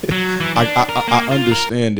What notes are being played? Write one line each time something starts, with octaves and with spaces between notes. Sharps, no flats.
F#3
E3
D4
A#4
A#3
F4
A#4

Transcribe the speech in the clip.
I, I I understand